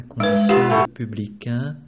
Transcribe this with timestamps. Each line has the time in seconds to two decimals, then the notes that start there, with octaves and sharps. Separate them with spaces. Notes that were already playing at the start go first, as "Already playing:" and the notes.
0.20 G#3 B4
0.49 F2 B3 F4 G4
0.70 B2 A3 F#4